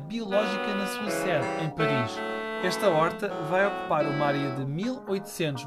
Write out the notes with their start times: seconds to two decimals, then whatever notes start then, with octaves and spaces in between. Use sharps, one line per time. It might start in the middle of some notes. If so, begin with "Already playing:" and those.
0.31 G2 F#3 B3
1.05 F#2 C#3 E3
1.41 G3
1.78 A2 F#3 A3
2.16 A3
2.52 E3
2.57 F#2
3.27 A2 F#3
3.63 F#4
4.00 G2 F#3 E4